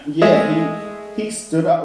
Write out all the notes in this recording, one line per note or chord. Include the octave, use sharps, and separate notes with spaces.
G#3 A3 G#4 E5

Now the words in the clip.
yeah. He he stood up.